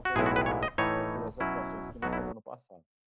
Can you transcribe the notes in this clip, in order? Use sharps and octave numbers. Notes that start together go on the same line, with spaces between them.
F#4
B1 A2 G#3 B3 E4 G#4
F#4
B4
C#5
D#5
A2 E3 A3 D#4 C#5
B2 F#3 C#4 E4
B1 B2 F#3 B3 F#4
E4